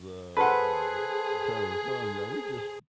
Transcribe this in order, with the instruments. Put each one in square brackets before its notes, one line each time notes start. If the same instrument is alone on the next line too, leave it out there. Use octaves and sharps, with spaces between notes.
[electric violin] G#4 [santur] A4 C5 [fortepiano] B4 F#5